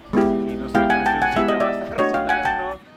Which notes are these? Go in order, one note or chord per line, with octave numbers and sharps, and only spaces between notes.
G#3 B3 E4 G4
G#3 B3 E4 G4 F5 G5
F#5 G#5
G5 A5
F#5 G#5
G#3 B3 E4 G4 E5
D#5
D5 E5
A3 D4 F#4 C#5 D#5
F5 G5
F#5 G#5
G5 A5